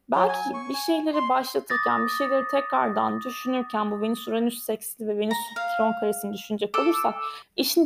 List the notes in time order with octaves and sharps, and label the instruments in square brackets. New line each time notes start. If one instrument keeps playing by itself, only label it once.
[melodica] F#3
G#5
C#6
G#5
C6
[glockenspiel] D6 D#6 A6 A#6
[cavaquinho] A#5
F5
[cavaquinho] A4 [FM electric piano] D6 E6